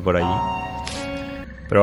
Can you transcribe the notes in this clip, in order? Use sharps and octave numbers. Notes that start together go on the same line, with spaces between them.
F#2 A2 C3 A#5
C#4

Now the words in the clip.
por allí. Pero